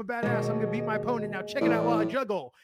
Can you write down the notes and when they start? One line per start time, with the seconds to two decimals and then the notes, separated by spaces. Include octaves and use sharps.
0.23 D#2 B2 G#3
1.61 A2 E3 D5